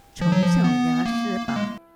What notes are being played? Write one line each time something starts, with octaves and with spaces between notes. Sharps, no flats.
F3
F#3
F3
B3
A#3
A#3
G#3